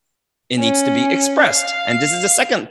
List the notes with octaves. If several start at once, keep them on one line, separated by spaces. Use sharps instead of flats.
C#4
F5